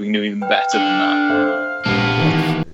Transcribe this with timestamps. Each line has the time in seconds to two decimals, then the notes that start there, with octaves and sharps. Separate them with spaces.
0.41 B4 G5 F6
0.73 D3 F5
1.30 A4 C5 E5
1.86 A#1 A#3 B3 G4 A5
2.19 D#3 E3